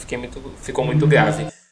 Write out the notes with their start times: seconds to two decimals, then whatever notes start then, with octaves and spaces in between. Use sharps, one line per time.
0.76 D3 D#3
1.16 C5 F5 F#5